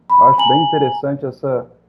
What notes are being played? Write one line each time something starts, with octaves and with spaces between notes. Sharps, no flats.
B5
G#5 A#5 F#7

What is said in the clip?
acho bem interessante essa